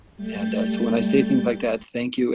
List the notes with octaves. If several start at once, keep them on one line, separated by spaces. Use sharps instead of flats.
G3 A3 G6 A6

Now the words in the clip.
And uh, so when I say things like that, thank you.